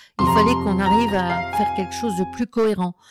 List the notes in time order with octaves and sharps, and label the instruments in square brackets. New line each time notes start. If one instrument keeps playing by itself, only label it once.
[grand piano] F2 C3 F3 [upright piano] C6
[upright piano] A#5
C6
A#5
A#5
F5
G#5